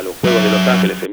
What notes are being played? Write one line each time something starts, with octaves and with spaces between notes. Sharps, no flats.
F#3 E5